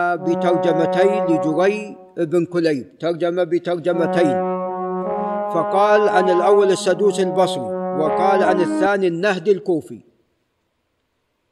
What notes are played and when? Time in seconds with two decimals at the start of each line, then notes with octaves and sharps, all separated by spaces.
0.18 F#3
3.92 F#3
4.67 F#3
5.05 G#3
6.92 F#3
7.66 F#3
8.04 G#3
8.41 D#4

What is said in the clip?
بترجمتين لجري بن كليب ترجم بترجمتين. فقال عن الأول السدوس البصري وقال عن الثاني النهدي الكوفي.